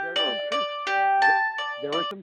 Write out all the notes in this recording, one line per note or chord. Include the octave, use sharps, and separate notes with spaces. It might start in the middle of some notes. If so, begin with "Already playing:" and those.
Already playing: G4
D5
D5
G4
A5
D5
D5